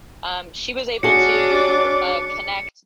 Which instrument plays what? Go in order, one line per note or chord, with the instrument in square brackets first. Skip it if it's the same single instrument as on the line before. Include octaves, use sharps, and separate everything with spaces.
[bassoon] C#4 [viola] D4 D6 [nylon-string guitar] F#4 G#4 [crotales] C#7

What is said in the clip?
Um, she was able to uh, connect.